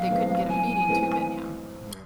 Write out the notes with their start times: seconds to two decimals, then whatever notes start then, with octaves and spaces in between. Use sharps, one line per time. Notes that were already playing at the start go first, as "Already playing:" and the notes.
Already playing: B1 F5
0.09 A2 E3 G#3 C4
0.49 B1 G#5
0.88 A2 E3 G#3 C4